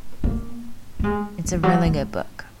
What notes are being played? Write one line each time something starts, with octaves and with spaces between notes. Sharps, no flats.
A#3
A#3
G#3
F#3
E3
F#3
G#3